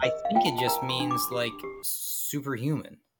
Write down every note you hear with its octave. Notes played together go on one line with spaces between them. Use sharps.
A#4 D#5
F5
F4 G5
A5
A5
A#4 A#5
C6
D4
D6
G4
G4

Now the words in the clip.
I think it just means like superhuman